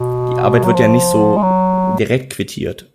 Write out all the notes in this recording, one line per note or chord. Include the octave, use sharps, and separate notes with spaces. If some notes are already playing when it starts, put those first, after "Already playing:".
Already playing: B2
F#3
F3
G#3
F#3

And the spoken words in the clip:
die Arbeit wird ja nicht so direkt quittiert.